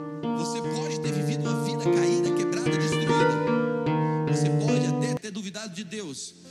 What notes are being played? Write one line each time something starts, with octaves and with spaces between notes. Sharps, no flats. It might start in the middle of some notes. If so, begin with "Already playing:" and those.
Already playing: D#3 D4
A#3
D#3
D3
A#3
F3
D4
D#3 D5
D5
D4 A#4
B4
A#3
D#3
D3
B3